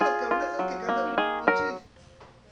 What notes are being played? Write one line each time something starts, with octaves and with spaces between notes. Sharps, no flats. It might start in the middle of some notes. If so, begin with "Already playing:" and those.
F4 G#4
F4
F#3
A#3
D#3 G#4
F#3 A#4